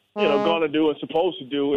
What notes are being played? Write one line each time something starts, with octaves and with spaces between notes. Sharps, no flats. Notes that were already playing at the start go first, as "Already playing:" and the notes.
G#3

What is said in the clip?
you know, going to do and supposed to do.